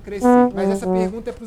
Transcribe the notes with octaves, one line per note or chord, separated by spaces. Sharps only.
B3
G3
F#3